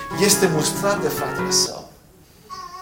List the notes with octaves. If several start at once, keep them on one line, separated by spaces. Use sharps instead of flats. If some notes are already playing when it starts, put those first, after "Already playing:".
Already playing: C#5
E3 G3
G4
C#3 G#4
E3 G3
C#3
F#3
C#3 A4
A#4
F#3 B4
F#4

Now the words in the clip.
este mustrat de fratele său.